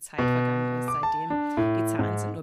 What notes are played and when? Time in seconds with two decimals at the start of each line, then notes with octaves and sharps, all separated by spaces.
0.18 B2
0.88 D6
1.03 A5
1.30 D4
1.57 A2
1.99 G#2